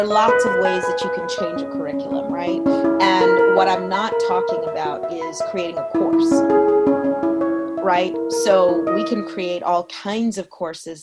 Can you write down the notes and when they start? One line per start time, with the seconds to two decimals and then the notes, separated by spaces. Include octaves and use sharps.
0.10 D#5
0.28 B4
0.47 B4
0.65 G#5
0.83 B4
1.01 B4
1.20 B4
1.38 D#5
1.56 C#4
1.75 C#4
1.93 C#4
2.11 C#4
2.29 C#4
2.47 E4
2.66 C#4
2.85 E4
3.02 B5
3.21 A#4
3.39 A#4
3.57 E5
3.75 E5
3.94 B5
4.12 A#4
4.31 A#4
4.49 E5
4.67 E5
4.85 F#4
5.03 E5
5.21 B5
5.40 E5
5.58 E5
5.77 E5
5.95 E4
6.13 E4
6.31 C#4
6.50 G#4
6.68 G#4
6.87 C#4
7.04 C#4
7.23 E4
7.41 C#5
7.59 C#5
7.78 E5
7.96 E4
8.14 A#4
8.32 A#4
8.50 C#5
8.69 E4
8.87 D#5